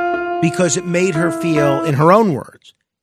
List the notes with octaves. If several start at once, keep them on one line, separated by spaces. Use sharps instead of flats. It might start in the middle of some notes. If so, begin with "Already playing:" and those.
Already playing: F4
F4
E4
E4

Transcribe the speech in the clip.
because it made her feel, in her own words,